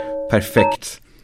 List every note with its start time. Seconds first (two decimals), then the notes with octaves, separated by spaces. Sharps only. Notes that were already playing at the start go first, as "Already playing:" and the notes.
Already playing: D#4 A#4 C#5
0.57 D#4 A#4 C#5 A#5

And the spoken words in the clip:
perfekt